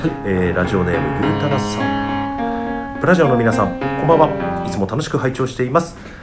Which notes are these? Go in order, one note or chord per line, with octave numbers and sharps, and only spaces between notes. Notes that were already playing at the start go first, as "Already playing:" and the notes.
C#3
F1
F1
C#3
G#2
G#2
C#4
C#4
A#3
C#4
C#4
A#3
C4
C#3
G3
F2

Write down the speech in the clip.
えーラジオネームゆうたなさん、プラジオの皆さん、こんばんは。いつも楽しく拝聴しています。